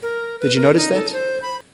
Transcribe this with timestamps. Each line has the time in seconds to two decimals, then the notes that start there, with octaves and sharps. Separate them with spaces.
0.02 A#4
0.40 B4
0.56 A#4
0.76 D#4
0.94 A4
1.13 C5
1.42 B5